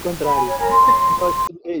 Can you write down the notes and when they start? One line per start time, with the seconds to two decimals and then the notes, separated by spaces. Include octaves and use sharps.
0.24 B5
0.36 G#5
0.48 C#5
0.59 A#4
0.71 C6